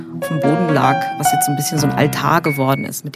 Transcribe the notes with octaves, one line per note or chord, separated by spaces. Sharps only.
C#5
A#3
C#4
G5
F#5
C2
C#7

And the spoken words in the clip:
auf dem Boden lag, was jetzt so ein bisschen so ein Altar geworden ist, mit